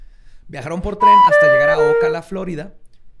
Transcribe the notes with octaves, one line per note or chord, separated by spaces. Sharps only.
B5
D5
A#4